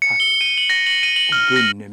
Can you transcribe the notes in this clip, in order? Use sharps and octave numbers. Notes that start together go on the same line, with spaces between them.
C#7
G7
D#7
F#7
A#6
F#7
D#7
F#7
F6
A#6